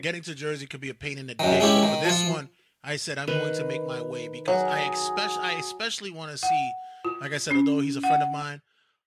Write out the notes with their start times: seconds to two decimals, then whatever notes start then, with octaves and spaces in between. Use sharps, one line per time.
1.39 F#2 D#3
1.60 G#3 C#4 E4 G4
1.83 D#3
2.05 F3 F4
3.28 D#3 B4
4.48 F#3 G#4
6.43 F#5
7.05 F4
7.51 C#4
8.03 F#5